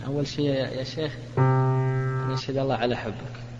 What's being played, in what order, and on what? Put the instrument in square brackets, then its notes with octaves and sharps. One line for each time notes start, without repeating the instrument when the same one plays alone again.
[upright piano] C3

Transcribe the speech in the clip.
أول شيء يا شيخ أن أشهد الله على حبك.